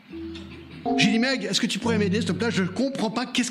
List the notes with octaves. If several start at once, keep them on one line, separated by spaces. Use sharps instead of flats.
E2 E4
B3 C4 G#4 A#4 F5 F#5
G2 F3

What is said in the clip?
J'ai dit, Meg, est-ce que tu pourrais m'aider, s'il te Je ne comprends pas qu'est-ce